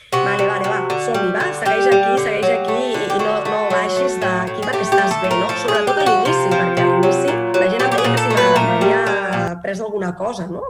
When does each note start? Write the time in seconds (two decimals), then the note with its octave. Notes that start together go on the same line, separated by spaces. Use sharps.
0.13 C3 F#4
0.39 C3
0.64 C3
0.90 D3
1.14 G3
1.40 D3
1.65 G3 G4
1.92 G3
2.17 D3
2.43 F#3
2.68 A3
2.94 D3
3.10 G4
3.19 D3 F#4
3.45 A3
3.70 F#3
3.96 A3
4.22 A2
4.47 A2
4.62 G#4
4.73 A3 G4
4.92 G4
4.98 A3
5.11 A4
5.24 A2
5.31 A#4
5.49 F3 A4
5.68 G#4
5.75 G#3
5.87 G4
6.00 F3
6.06 F#4
6.25 C3 F4
6.51 F3
6.77 C3
7.03 F#3
7.28 A#2
7.54 F#3
7.79 A#2 G4
7.92 G4
7.98 G#4
8.04 A#2
8.17 A4
8.30 A3
8.37 B4
8.56 A#2 A#4
8.81 G3
9.06 G3
9.33 A#2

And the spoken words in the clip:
vale, vale, va, som-hi, va, segueix aquí, segueix aquí i, i no, no baixis d'aquí perquè estàs bé, no? Sobretot a l'inici, perquè a l'inici la gent em deia que si m'havia pres alguna cosa, no?